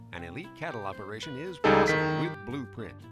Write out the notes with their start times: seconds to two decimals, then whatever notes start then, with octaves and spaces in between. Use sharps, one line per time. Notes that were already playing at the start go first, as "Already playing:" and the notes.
1.64 C#2 G3 D#4 G#4 A4
1.88 D#3 B6